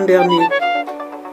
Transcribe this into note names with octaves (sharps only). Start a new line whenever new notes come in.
G5
B5
A5
C#5
F5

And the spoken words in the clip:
dernier.